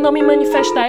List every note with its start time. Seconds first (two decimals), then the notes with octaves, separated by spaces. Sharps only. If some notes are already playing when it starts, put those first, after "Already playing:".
Already playing: D#4 G#4 C5
0.20 D#4 G#4 C5
0.52 A#5
0.56 F4 A4 C5 B5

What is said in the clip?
não me manifestar,